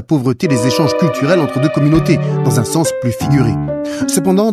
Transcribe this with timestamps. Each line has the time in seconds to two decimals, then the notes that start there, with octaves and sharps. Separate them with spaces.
0.45 D#4 F#4 B4 D5 D#5
1.13 C4
1.94 D3 F#3
2.29 D4 G4 A4
2.85 C5
3.21 D2
3.68 D4
4.01 C#4